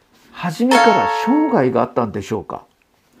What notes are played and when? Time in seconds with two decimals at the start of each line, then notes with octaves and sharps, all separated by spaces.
0.71 A4 C#5 F5 A#5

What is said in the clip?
初めから生涯があったんでしょうか。